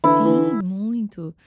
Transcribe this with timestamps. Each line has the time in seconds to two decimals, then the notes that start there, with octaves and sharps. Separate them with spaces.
0.04 D3 E3 E4
0.25 D3 E3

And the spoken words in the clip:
Sim, muito.